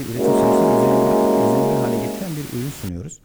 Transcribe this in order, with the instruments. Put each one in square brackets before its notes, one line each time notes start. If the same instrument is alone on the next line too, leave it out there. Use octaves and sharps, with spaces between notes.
[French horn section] G3 G#3 A#3 C#4 E4 F#4